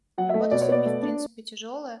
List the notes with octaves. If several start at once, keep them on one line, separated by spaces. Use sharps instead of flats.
F#3 F#5
E5
A3
D#5
B2 D5
C#5
B3 D5
A3
D4